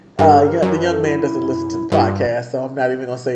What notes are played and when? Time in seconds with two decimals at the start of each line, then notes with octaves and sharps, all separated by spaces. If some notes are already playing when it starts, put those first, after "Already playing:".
0.19 G2 A#4
0.34 A4
0.48 A#4
0.62 F#2 A#4
0.76 B4
0.91 A4
1.05 E4
1.91 G2 E4
2.04 F4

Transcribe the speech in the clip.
Uh, the young man doesn't listen to the podcast, so I'm not even gonna say